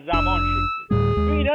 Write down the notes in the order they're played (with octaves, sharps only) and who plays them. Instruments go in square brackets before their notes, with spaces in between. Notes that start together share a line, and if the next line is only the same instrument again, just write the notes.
[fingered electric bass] F1 D4 [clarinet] E6
[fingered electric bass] D2 A2 G3 [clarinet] G#4
[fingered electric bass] D#2 G#3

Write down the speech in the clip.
زمان شکل گرفت. اینا